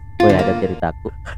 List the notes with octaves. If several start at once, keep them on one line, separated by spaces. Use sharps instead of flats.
F4
D3
A#3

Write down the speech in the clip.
Woi ada ceritaku.